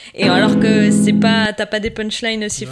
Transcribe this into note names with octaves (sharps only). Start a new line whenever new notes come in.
G#2 C3 E3 G#3 B3 C#4